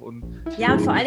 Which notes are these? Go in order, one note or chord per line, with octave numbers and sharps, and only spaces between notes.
A#1
E4
G#1 F3 G#4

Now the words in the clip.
Und ja, und vor allen